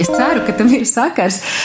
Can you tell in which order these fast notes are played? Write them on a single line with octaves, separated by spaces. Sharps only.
C5 D#4 F5